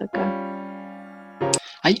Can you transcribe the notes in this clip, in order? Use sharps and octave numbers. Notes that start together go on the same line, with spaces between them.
G3 C#4 F4
C#3 F3 C#4 G4 A#4